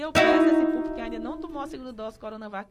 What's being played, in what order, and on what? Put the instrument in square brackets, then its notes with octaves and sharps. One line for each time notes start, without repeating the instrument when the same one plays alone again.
[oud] D#4 E4 F#4